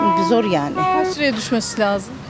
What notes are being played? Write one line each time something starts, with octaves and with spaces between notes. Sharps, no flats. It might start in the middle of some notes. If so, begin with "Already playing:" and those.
Already playing: E4
F#4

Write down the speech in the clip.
zor yani. Kaç liraya düşmesi lazım?